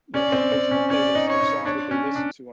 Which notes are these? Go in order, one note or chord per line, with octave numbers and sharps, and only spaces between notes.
C#4 D5
C4
C4
C#4
C#4 D5
D#4
C#5
D#4
D4
C#4
D4